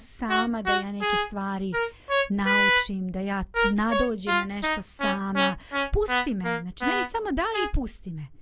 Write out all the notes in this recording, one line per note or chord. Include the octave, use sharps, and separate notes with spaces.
F#4
F#4
G#4
A#4
C#5
B4
A#4
C#5
F4
D#4
C#4
C#4
C#4
B3
A#3
B3
G#4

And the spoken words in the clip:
sama da ja neke stvari naučim, da ja nadođem na nešto sama. Pusti me, znači meni samo daj i pusti me